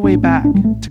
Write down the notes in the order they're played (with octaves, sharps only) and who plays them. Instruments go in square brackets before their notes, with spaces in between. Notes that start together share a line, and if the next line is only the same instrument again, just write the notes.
[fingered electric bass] A#1 A2 D4
C4
D4
G3
A3